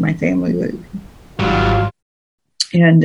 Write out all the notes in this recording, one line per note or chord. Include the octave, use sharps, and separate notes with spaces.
G#1 G#2 F#3 G3 F4